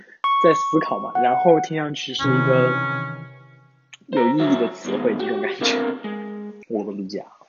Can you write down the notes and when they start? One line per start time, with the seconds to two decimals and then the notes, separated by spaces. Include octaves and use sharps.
0.24 C#6
1.15 F#5
2.20 C3 D#3 E3 C#4
4.13 C5 A#5
4.39 C#2 F#3 F#4 E5
4.85 G2 B2 D#3 G#3
5.19 F#4 G4
5.61 C#2 D3 B3 C4 A#4 F5
6.04 G#3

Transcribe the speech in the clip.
在思考嘛，然后听上去是一个有意义的词汇，这种感觉，我的理解啊，